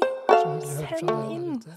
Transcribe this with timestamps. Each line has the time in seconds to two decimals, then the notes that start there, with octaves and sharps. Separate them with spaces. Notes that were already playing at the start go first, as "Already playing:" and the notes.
0.02 C5
0.29 F#4 A4 F5
1.08 A3